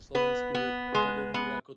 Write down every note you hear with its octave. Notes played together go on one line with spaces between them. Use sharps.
B3 B4
B3
G#3
B3